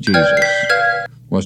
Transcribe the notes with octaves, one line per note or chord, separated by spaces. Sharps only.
G6
B4 D5 G5 F6 G#6
C7
G6 B6
B4 F5 F6 G#6